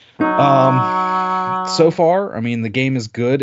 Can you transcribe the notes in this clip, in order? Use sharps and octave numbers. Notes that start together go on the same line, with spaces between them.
F#3 D#4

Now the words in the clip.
um, so far, I mean, the game is good.